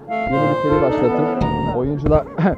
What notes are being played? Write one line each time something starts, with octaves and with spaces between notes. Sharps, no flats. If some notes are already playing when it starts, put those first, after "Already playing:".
A3 F5
A#2 C5
F4 A4
D4 D#4
E3 B3
D#1 D2 A#5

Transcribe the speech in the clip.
Yeni bir seri başlatıp oyuncular